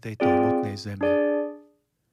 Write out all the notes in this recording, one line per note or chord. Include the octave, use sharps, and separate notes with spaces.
C4 F4 G#4 D5
D4 G#4 D5